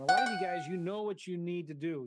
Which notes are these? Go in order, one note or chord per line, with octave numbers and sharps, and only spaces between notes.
F#5
G5
F#5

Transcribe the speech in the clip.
A lot of you guys, you know what you need to do.